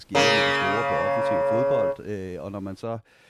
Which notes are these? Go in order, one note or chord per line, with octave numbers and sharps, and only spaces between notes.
C#3 A#3